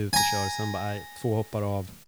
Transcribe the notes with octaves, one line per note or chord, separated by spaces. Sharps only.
G#5 A#5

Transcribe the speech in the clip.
ut och kör. Sen bara, nej, två hoppar av.